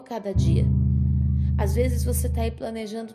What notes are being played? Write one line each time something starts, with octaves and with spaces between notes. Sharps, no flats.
D#2 A2 C3 G3